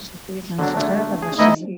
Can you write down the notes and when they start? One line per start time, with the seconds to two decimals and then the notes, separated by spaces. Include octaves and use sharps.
0.59 D3 F#3 D4
0.77 D3 A3
1.22 G#4
1.38 D3 E3 A3 B3 D#4 E4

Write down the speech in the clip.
שזה יהיה... אני מפחדת אבל שזה...